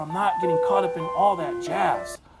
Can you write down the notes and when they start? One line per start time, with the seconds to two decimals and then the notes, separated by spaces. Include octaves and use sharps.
0.10 A5
0.30 A5
0.43 B4
0.76 G5
1.00 C6
1.41 F4
1.67 E5
1.94 D5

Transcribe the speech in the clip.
I'm not getting caught up in all that jazz.